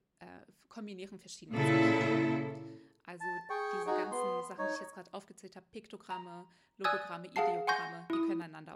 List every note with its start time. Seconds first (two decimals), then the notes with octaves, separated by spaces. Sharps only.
1.53 A#2 C#3 E4 A4
3.20 A5
3.50 G#4 G5 C#6
3.87 D#4 F#4 G#4
4.12 B3 C6
4.58 D#4 C#5
6.10 A#5
6.84 D5 G#5 D#6 E6 F#6 G#6
7.36 G#4 F5 F#5 A5 C7
7.67 F#5 G#5 C6 C#6 G6 A#6
8.10 E4 D#6